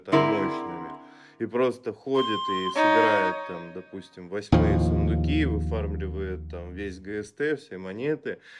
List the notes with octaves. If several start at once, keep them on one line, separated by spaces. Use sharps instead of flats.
D3 C4 E4 G#4 A#4
C6
D#4 C#5
D#2 A2 F3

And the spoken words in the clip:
там мощными, и просто ходит и собирает там, допустим, восьмые сундуки, выфармливает там весь ГСТ, все монеты,